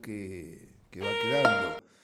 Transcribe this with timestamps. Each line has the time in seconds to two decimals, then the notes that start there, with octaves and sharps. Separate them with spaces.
1.00 A#4
1.45 F5